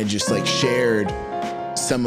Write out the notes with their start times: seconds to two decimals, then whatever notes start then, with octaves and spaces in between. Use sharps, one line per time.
0.21 C5
0.27 C#2 C#3 F3 A#3 C#5
0.47 C#5
0.62 A#4
0.66 C5
0.86 C5
1.06 G#4
1.32 F4
1.58 F4
1.81 F4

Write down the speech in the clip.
of just like shared some